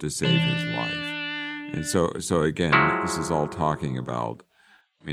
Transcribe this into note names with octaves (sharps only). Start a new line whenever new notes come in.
E3 D4
F3 F#3 G#3 E4 F#4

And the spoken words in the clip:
to save his life. And so, so again, this is all talking about, you